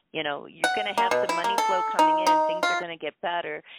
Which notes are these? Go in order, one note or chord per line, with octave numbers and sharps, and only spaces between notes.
F#5
A#3
B2
E4
A#3
A4
D#4
D#4
F4